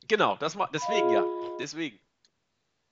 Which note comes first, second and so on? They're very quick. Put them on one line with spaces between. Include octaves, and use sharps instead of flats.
B5 F5 D#5 G#4 F4